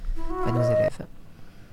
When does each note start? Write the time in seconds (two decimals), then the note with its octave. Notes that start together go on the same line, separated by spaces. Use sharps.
0.16 E4
0.30 F#4
0.43 E4
0.57 D#5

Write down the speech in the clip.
bah, nos élèves.